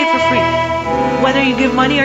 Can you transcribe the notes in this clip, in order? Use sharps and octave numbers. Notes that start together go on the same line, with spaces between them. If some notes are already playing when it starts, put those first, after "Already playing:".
Already playing: E4
E2 B2
D2 C3 E3 B3
D2 D3